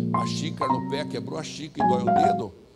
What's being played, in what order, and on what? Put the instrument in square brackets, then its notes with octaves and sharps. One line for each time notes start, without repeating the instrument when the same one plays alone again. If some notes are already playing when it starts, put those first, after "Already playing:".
Already playing: [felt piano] A#2 F3 G#3
C6
C6
C3 F#3 A#5
G#2 G#5
F#3
F5
F#5
F5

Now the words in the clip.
a xícara no pé, quebrou a xícara e dói o dedo,